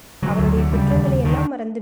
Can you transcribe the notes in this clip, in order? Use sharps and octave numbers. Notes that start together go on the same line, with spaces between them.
D3 F#3
D2
D3
C#3 G3
D#2
C#3
D3 D#3